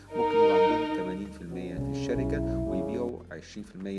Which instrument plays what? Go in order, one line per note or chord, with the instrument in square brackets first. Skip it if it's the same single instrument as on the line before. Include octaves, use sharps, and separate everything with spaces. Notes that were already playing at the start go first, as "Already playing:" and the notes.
[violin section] D#4 A#4
[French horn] B2 [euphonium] C#4
[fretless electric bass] C2 [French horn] C#3
[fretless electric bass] B1 [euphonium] E4
[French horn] C#3 [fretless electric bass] G3